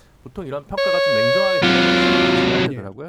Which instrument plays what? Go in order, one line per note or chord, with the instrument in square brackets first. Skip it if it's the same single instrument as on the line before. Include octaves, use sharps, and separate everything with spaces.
[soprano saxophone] C#5
[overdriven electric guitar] C3 F#3 [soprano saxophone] F4